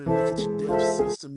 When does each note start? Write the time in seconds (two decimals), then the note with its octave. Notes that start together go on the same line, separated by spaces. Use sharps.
0.06 E3 A4 C5 E5 A5
0.38 G#3
0.68 F4 A4 C5 E5 A5
0.99 G#4